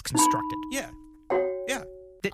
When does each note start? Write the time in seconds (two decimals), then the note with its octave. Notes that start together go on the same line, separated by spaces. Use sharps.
0.15 D#4 B5
1.30 F#4 C#5 G5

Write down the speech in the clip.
constructed. Yeah, yeah, Th-